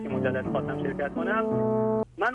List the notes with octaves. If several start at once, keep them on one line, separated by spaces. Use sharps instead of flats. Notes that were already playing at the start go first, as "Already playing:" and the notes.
Already playing: A3
G2 C3
A1 D3
F#3
A3 B3
B2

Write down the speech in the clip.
که مجدد می‌خواستم شرکت کنم من